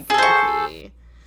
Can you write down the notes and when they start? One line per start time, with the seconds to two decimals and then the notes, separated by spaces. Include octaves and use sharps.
0.10 G#4
0.14 A4
0.18 C5
0.22 C#6